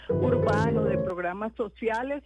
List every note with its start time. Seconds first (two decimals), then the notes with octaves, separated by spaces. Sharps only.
0.09 G1 F2 C3 D#3 B4
0.23 C5
0.31 B4
0.42 A4
0.54 F1 D#2 C#3 E3
0.64 A#4
0.75 C5
0.86 C#5